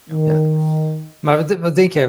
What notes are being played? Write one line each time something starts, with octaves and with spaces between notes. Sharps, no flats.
D#3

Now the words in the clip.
Ja. Maar wat, wat denk jij?